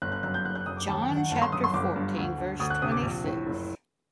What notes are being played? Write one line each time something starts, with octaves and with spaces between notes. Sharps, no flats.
G1 F#6
F#6
F#2 F#6
G6
F#1 F#6
F#6
F#2 D#6
D6
D#2 A5
G5
D#3
F#5
G1 A5
C6
F#2 D#6
C6
G1 D6
G2
D2
D3
D2 D#6
F#6
C3 D#6
D6
A#1
A2
F#1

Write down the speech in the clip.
John chapter 14, verse 26,